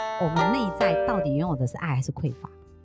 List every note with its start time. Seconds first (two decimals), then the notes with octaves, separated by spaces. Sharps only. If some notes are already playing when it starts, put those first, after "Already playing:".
Already playing: A3
0.36 D4 G4 A#4
0.81 G3 A#3